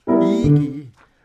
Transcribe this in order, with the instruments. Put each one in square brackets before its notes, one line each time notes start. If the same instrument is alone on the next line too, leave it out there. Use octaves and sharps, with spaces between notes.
[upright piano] G3 B3 E4 A#4
[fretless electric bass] D3